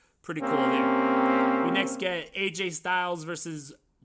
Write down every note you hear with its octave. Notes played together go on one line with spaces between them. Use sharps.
C3 A#3 C4 C#4